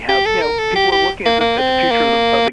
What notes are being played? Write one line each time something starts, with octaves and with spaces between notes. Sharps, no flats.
G4
A4
A#4
A4
G4
G4
A#3
A#3
C4
A#3